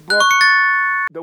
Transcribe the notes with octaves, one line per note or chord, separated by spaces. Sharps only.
F#6
C#6
C#7
A6